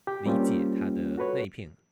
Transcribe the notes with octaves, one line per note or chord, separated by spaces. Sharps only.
G4 G5
G3 A#3 C4 C#4 F4 G4
F#4 A4 B4 C#5